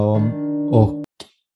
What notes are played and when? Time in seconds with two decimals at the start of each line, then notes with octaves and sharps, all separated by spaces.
0.14 D#3 D4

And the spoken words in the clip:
om och